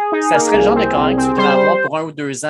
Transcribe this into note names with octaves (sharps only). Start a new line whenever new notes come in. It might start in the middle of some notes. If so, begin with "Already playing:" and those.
Already playing: G#4
D#4
A#3
C2
C4
C2
C4
G3 C5